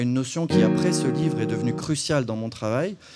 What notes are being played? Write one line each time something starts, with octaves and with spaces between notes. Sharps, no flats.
D#3 F#3 A#3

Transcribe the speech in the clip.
une notion qui, après ce livre, est devenue cruciale dans mon travail,